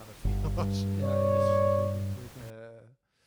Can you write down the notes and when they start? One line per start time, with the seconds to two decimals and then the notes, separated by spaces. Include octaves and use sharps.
0.25 G1
0.58 G2
1.02 C#5 D5